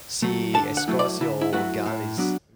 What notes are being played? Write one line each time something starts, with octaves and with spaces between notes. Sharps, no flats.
F#3 A3
D3 A5
F#5
F#3 A3 E4
D5
D3 E4
E4
F#3 A3 E4 F#4
A2
F#3 B3 D4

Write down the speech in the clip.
Se Escócia ou Gales